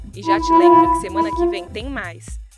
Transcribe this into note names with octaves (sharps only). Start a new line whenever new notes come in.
E4
E4
F4
E4
E4
F4